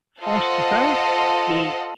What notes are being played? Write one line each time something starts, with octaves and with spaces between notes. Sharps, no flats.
F4 A4 C5 D#5 F#5